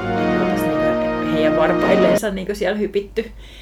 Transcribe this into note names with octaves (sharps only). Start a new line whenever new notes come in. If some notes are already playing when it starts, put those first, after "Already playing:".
Already playing: G#2 F#3 A#3 F4 F#4 F5 F#5
D#4 D#5
A#2 F3 A#3
F2 C#3 F#3 A#3 D#4 D#5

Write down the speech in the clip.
että me oltaisiin niin kuin heidän varpaillensa niin kuin siellä hypitty,